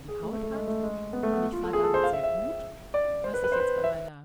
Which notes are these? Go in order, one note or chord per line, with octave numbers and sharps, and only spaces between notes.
G#4
A3
A3
A3
G#3
A3
G#3
B3
A3
B3
F4
A4
G#4
A4
C5
F5
E5
E5
D5
C5
B4
B4
C5
B4
E5